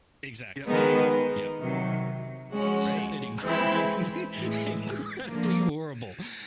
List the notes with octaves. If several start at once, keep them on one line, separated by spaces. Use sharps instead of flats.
D#3 G#3 B3 D#4
C3 D#3 F#3
F3 G#3 C#4 F#4
E3 G#3 C4 E4
A2 E3 G#3
D3 F3 A#3